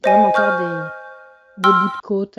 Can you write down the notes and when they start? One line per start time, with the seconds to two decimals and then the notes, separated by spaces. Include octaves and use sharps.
0.04 C5 D#5 G#5
0.34 C5 C#6 F6 G6
1.64 G5 C6 E6 F6